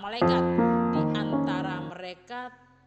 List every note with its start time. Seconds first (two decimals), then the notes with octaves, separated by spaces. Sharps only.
0.22 F2
0.58 A#3
0.95 D#3
1.32 C#4